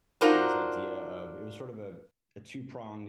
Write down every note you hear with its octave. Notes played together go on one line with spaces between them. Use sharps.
D4 D#4 F4 F#4 A#4 C5